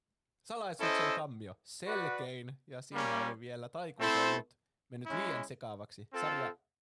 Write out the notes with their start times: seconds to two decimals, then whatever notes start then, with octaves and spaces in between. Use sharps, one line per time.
0.80 C#4 E4 A4 C5 D#5
1.86 F#4 B4 D5 F#5
2.93 G3 A#3 C#4
4.00 A3 C4 E4 A4 C5
5.06 G#3 C#4 E4
6.13 C4 F4 A4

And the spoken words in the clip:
Salaisuuksien kammio, selkein, ja siinä ei vielä taikuus ollut mennyt liian sekaavaksi. Sarja